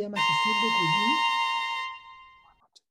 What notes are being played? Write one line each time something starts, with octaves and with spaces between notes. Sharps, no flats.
A#5 C6